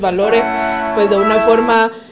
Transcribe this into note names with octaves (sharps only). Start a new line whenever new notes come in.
A3 C#4 E4 F#5
A3 E4 E5